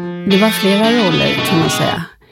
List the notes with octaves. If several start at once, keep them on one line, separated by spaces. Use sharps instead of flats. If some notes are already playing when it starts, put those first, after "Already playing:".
Already playing: F3
A3
D3 G#3
B3
C#3 B3
A3
B2 A3
A2
B2
G#3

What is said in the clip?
Det var flera roller kan man säga.